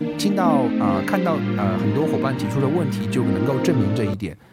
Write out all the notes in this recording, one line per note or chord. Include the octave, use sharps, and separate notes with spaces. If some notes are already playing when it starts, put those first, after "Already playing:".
Already playing: D#3 A#3 D4
A3 C4 D#4
D3 G3 D4 G4 C5
A2 G3 A#3 F4
C3 F3 A#3 D#4 A#4
A#2 G3 A#3 D4
A2 G3 A#3
C3 F3 C4 D#4 A#4
A#2 A3 D4 A4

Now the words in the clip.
听到啊看到呃很多伙伴提出的问题就能够证明这一点。